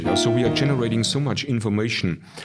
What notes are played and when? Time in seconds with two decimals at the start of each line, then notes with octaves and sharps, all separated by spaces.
0.04 A#3 D#4 F4 E5 G5
0.45 D#2 D#3 D#5
0.68 F#3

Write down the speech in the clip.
Yeah. So we are generating so much information